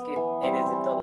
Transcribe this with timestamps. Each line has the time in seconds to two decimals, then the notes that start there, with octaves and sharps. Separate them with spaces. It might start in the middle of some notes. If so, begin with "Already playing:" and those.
Already playing: B3
0.16 E3
0.42 G3 C4 E4
0.66 E3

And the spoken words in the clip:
que eres del todo